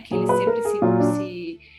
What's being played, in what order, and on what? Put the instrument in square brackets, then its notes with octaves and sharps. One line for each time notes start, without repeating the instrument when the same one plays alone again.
[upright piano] A#2 F#3 G#4
B4
A#4
G#4
A#2 F#3 F4
D4